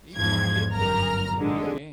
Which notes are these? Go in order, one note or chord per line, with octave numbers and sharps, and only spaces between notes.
E2 G#2 F3 G#6
G1 F#2 A#4 A#5 F6
G#1 D3 G#3